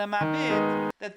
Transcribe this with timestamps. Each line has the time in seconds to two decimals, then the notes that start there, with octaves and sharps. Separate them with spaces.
0.21 D#3
0.49 G#3 B3 D#4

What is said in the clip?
the Mabit that